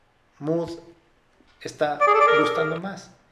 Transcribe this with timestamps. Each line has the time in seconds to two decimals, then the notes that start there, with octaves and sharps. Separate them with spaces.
2.01 D5
2.08 G#4
2.14 A4
2.21 D5
2.27 A#4